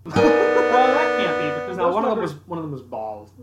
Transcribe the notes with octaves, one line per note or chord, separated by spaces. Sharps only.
B3 D#4 A#4 D5 G#5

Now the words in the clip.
well, that can't be because one of them was one of them was bald.